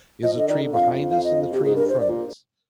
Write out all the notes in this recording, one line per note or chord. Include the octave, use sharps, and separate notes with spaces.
F3 D#5
D3 D#5
D#3 D5
D3
F2 F5
F5
D#5
C3 G4
A#2
G#2 G#4
G2 A#4
C5
D5
A#2